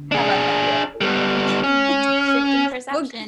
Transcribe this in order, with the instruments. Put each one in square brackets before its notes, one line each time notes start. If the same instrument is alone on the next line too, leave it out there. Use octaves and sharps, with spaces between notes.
[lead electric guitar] D4 G#4
G3 B3
C#4